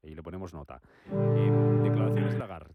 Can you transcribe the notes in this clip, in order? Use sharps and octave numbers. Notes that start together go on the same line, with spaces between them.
A#2 D3 G3